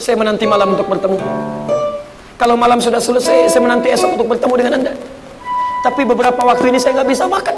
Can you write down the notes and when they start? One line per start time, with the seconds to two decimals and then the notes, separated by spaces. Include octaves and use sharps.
0.43 C#5
0.73 G4
1.19 D2
1.69 D5
3.25 E4
3.97 F#4
5.41 B5
6.21 B4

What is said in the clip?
saya menanti malam untuk bertemu. Kalau malam sudah selesai, saya menanti esok untuk bertemu dengan anda. Tapi beberapa waktu ini saya nggak bisa makan